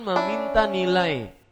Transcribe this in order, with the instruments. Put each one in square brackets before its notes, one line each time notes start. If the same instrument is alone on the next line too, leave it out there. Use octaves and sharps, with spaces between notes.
[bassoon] C#4 [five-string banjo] D4 E4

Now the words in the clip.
meminta nilai